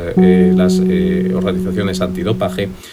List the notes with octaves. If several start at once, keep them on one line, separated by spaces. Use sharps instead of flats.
F#3 F#4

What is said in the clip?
eh, las eh, organizaciones antidopaje,